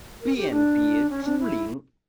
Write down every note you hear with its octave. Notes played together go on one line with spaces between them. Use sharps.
A#4
G4
D4
C#4
D4
E4